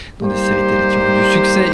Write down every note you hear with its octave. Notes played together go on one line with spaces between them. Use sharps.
G3 A#3 D#4 G4 C5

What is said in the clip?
dans des séries télé qui ont eu du succès.